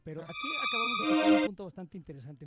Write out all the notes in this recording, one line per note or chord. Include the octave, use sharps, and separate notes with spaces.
D6 D#6
D#4 C5 F5